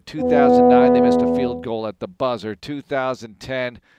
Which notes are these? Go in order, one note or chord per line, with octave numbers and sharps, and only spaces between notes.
E2 B3